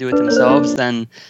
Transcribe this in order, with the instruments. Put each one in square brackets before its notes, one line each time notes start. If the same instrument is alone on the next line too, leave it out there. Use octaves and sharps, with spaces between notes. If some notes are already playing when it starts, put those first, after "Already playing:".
[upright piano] D4 [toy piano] B4
[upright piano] A#3 [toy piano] C#5
[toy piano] C5
[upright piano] D4